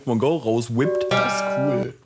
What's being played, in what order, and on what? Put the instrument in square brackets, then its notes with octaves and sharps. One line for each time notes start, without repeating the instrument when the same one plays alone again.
[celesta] F#4 G4 D5
[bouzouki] G3 [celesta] D#5 G#5 F6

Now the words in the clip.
Pokémon Go rauswippt, Das ist cool.